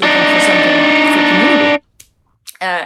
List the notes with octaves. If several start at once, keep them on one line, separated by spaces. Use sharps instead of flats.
D4 D#4